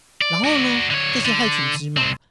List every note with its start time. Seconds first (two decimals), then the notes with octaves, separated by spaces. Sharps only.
0.22 D5
0.44 F#4 D5
0.90 D3 C#5
1.25 D3
1.97 C2 C4